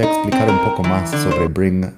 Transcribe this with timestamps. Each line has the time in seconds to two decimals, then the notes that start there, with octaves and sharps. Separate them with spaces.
0.03 D#4
0.32 C4
0.48 A#4
0.84 E3
1.13 D3
1.31 C5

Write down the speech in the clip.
a explicar un poco más sobre bring,